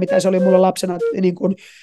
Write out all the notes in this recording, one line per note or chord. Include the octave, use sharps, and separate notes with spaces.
C#5
C5
A#4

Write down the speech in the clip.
mitä se oli mulla lapsena niin kuin